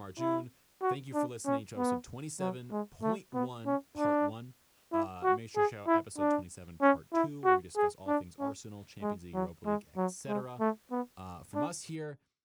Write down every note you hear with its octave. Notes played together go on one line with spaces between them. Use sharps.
E4
F#4
D4
C#4
B3
F#3
G#3
A3
B3
C#4
D4
E4
F#4
G#4
E4
D4
C#4
E4
F#4
G#4
D4
C#4
G#3
F#3
G#3
F#3
G#3
A3
B3
D4